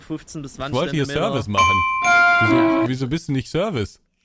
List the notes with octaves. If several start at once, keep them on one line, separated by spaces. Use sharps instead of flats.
C6 D7
F5 D7
C#4 E4